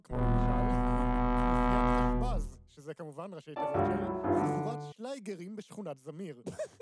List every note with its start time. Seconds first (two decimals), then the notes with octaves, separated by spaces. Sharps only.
0.11 D#1 B2
3.56 C#4 D5 A5
3.74 C#2 G2 F#4
4.02 F#3 E4
4.24 G#1 G2 F#3 F4 B4
4.37 D3